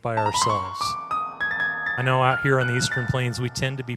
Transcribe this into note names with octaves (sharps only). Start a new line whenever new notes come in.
A5
A#5
B5
C6
C#6
D6
D#6
G#6
A6
G#6
A6
F6
F#6
A6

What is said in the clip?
by ourselves. I know out here on the Eastern Plains, we tend to be